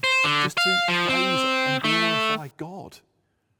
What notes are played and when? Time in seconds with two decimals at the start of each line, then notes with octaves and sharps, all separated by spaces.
0.04 C5
0.24 D3
0.58 F5
0.88 F3
1.08 C4
1.84 A3